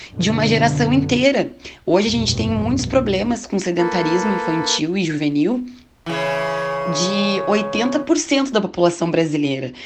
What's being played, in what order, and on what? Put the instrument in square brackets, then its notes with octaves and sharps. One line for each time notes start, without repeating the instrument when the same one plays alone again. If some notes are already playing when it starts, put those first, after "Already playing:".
[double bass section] F#2 B2 D3
F1 B1 G2 B2
[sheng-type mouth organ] A#3 A4 B4
[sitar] C#3 E3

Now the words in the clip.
de uma geração inteira. Hoje a gente tem muitos problemas com sedentarismo infantil e juvenil de 80% da população brasileira.